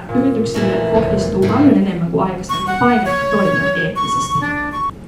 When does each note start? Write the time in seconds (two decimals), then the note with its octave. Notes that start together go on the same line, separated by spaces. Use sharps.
0.09 A#2
0.54 A#2 E3 A3 A4 A#4
0.94 F1 E2
1.42 G#2 C#3 E3
2.50 C#6
2.67 F#5
3.06 C#5
3.96 C#6
4.41 D4
4.72 C#6